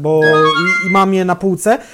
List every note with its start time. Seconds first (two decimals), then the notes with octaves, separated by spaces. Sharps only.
0.22 G#6
0.33 D#6
0.44 C#6
0.55 F6
0.66 C7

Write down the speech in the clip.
Bo I, i mam je na półce.